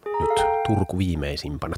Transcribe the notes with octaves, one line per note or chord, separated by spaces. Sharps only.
G#4
A#5
A4
F5
G5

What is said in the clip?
nyt Turku viimeisimpänä.